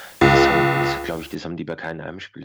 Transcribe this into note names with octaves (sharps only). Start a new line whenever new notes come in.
C#2